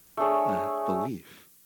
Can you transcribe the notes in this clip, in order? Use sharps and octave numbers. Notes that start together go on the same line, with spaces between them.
A3 D4 G#4 C#5